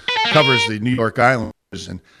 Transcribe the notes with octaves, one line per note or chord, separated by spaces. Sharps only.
B4
A4
A#3
G3
A#4